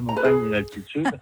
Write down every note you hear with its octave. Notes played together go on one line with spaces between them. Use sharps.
A#5
B4
G#4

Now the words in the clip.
montagne ni l'altitude.